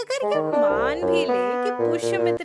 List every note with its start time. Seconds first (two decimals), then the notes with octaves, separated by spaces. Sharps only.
0.23 G#3
0.34 D#3
0.52 D4
0.70 C2
1.02 F#2
1.29 B3
1.79 A#2
2.02 A#2
2.18 A#2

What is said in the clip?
अगर ये मान भी ले कि पुष्यमित्र